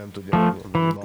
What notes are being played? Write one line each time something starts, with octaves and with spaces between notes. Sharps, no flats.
F3 A3
E3